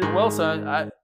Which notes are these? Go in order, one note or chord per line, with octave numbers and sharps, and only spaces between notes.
G#2 D#3 G#3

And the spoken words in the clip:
it well, so I, I